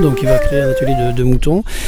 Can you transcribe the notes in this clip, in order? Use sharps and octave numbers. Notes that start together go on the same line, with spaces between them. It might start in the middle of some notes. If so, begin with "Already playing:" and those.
Already playing: G4
D#5
D5
C#5
C5
F5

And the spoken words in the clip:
Donc il va créer un atelier de de, moutons